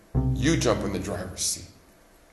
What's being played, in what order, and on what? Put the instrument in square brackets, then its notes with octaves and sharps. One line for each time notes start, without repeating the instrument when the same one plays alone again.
[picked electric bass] B1 C3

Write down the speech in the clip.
you jump in the driver's seat.